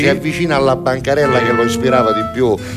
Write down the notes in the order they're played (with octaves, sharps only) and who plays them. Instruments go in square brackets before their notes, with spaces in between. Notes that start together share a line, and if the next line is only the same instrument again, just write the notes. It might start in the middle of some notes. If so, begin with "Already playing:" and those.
[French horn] F3
[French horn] A#3 [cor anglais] A4
[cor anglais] E5